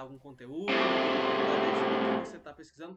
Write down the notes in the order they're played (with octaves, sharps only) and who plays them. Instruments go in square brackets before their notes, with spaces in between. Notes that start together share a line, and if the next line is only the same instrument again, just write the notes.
[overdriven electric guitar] A2 C3